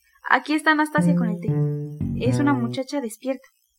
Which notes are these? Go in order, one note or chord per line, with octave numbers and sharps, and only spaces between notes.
F3
D3
F#1
B2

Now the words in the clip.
Aquí está Anastasia con el té. Es una muchacha despierta.